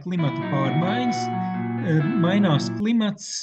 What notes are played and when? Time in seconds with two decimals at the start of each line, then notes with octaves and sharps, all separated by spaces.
0.18 A#2 E4
0.41 F#3 D#4
0.64 A#2 F#4
0.82 E4
0.87 B3 F#4
1.09 A#2
1.32 F#3
1.54 A#2
1.78 B3
2.00 A#2 E4
2.23 F#3
2.45 A#2